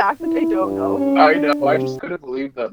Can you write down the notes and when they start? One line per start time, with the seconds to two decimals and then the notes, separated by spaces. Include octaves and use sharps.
0.21 E4
0.61 G2
0.97 C#4
1.31 D4
1.61 C3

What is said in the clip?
fact that they don't know. I know. I just couldn't believe that.